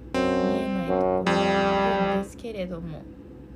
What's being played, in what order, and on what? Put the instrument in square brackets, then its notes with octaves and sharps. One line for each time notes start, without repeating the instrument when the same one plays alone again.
[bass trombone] F#2 [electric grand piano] C4
[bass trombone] F#2
[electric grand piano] F2 [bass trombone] G3